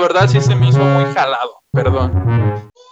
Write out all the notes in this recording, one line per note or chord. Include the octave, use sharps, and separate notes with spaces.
B2
C#3
B2
B2
C#3
C#3
F#2
F2
F#2
A#2
G#2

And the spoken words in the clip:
verdad, sí se me hizo muy jalado, perdón.